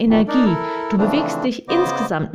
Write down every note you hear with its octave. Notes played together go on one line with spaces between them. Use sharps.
F2 A#2 D#3 E3
D4 D#4 A#4 D5
E4 A4 A#4
C#3 E3 F3 A3 C4 D4
C#3 B3 C5 D#5 D6